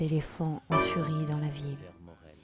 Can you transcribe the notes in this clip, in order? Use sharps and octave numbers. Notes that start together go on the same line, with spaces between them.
F#2 E4 D5 D6 G6